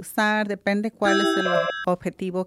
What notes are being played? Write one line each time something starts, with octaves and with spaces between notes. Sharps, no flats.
E4 G4 E6 G6 G#6
C5 D5 E5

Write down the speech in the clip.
usar. Depende cuál es el objetivo